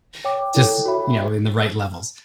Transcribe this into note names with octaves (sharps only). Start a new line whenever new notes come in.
C#5 G5 D6
E4 A4 C#5 G5
F#4 C#5 E5 B5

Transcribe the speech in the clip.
just you know in the right levels.